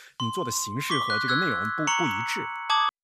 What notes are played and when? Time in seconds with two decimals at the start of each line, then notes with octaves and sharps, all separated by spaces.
0.20 C6
0.90 C#6 D6 B6 G7
1.10 F#6
1.28 E6 F#6 G#6
1.87 A#5 C#6 C#7 F#7
2.70 A5 D6 D#6 G#6 F#7